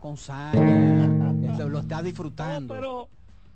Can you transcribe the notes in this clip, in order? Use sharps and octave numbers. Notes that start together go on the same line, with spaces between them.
A2 D#3